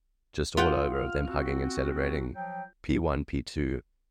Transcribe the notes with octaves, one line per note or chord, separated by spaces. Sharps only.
F4 F#5 G5
F6
C4 F#4
F3 F#3 G5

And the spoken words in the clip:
just all over of them hugging and celebrating P1, P2.